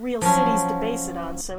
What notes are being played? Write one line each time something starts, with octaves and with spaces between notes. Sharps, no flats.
F3 F#3 C#4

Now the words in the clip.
real cities to base it on, so